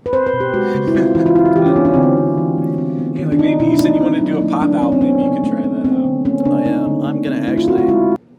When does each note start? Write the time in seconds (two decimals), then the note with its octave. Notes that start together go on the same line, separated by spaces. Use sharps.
0.06 B4
0.13 C4 C5
0.26 B4
0.33 B2
0.40 G4
0.53 G#3 F#4
0.75 C#3
0.88 E4
0.94 C4 F4
1.15 E3 E4
1.26 F4
1.35 C4 E4
1.45 F#4
1.56 E3 G4
1.66 C#4
1.76 B3 D4
1.85 C#4
1.94 D3 C4
2.03 C#4
2.17 C4
2.37 E3
2.58 A3
2.78 C4
2.99 B3
3.19 D#3
3.32 D4
3.39 C4 D#4
3.59 B2 E4
3.74 D4
3.80 A3 D#4
4.01 C4
4.21 F#3
4.41 A#3
4.62 A3 D4
4.82 C4 C#4
4.92 C4
5.01 B3 C#4
5.23 C#3
5.44 A3
5.64 C4
5.84 B3 C4
6.05 D3
6.25 A#3 C#4
6.45 C#3 D4
6.66 A3 D#4
6.86 D3
7.07 A3
7.27 C4
7.47 A3 E4
7.58 F4
7.68 C4 F#4
7.78 F4
7.88 G#3 E4